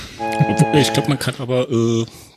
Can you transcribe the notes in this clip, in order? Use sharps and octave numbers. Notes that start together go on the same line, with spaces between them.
A2 G#5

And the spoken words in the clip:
Obwohl, ich glaube, man kann aber äh,